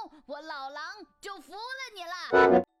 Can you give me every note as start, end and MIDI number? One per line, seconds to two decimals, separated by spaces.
2.33 2.52 42
2.33 2.45 69
2.33 2.45 71
2.33 2.45 78
2.49 2.57 54
2.49 2.57 59
2.49 2.57 65